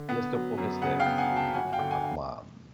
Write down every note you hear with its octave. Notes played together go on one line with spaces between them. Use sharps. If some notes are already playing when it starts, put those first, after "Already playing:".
Already playing: D3
B3
F#3
F#2
C#3 F#5
F5 G5
B3
F#5 G#5
F#3
G5 A5
G1 F#5 G#5
F5 G5
D3
F#5 G#5